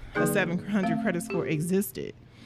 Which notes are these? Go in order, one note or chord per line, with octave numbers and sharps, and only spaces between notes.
D3 F#3 A#3 D#4 G#4 D5
A3 C4 F5
F4 G4